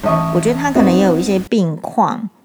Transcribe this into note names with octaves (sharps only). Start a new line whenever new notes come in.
A1 D#5 C#6
F#3 B3 C4 D#4 F#4